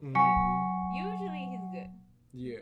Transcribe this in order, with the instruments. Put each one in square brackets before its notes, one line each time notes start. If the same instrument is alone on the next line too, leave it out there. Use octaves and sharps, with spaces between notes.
[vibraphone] F#3 [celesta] G#5 C#6 C#7